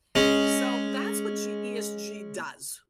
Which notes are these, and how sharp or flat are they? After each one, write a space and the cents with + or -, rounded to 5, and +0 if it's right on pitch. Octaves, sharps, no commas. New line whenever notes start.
G#3 +0 C#4 +0